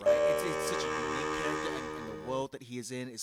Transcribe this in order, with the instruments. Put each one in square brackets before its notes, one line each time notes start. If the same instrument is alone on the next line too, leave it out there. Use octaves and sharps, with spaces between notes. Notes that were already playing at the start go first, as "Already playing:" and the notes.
[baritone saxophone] D#2 [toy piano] D5